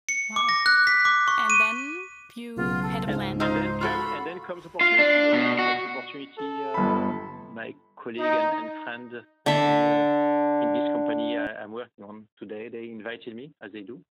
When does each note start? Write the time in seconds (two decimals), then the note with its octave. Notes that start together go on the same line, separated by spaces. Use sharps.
0.09 C#7
0.36 D6
0.49 A#6
0.66 F#6
0.87 B6
1.05 D6
1.28 C#6
1.50 D#7
2.57 B1 C#3 B3 F4
2.83 A4
3.06 C#2 G#2 F5
3.40 D#4 F4 C5
3.81 F4 F#4 A4 B5
4.81 F4
4.99 D4
5.33 B2
5.59 F#4
6.38 A4
6.74 G1 B5
8.19 D#4
9.46 D3 E5